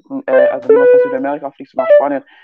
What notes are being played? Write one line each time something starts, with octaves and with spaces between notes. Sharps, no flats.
C5
D5
A4
B4
E5
D5